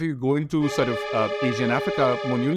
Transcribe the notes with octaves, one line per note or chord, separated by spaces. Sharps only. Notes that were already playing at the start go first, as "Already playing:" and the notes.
G#4 D5